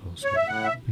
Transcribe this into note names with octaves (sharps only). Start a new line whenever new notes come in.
C#5
E5
A2 F#5
E5